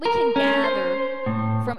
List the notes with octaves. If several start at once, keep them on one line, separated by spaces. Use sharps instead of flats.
A#4
C#4
C5
A2